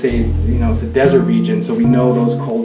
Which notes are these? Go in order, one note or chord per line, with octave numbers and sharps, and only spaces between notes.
E1
F3
C#3